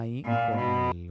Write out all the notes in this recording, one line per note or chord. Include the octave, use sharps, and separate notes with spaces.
A#2
B2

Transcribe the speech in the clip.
ahí con el